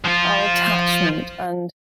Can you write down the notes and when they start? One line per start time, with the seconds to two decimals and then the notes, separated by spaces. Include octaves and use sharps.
0.04 F3 F4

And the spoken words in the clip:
our attachment and